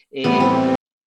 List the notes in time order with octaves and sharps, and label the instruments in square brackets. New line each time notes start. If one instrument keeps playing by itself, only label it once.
[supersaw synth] A2 E3 G3 [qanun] B3
[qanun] C4